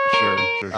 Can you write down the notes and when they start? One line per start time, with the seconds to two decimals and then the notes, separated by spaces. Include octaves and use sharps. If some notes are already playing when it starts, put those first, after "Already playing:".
Already playing: C#5
0.14 A#4
0.38 A#4